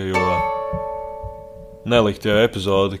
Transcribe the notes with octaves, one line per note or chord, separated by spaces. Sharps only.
A4 C#5 D5 A5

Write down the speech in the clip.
jo nelikt jau epizodi,